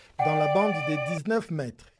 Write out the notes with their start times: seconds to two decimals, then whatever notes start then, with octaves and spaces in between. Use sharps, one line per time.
0.19 D5 F#5 G5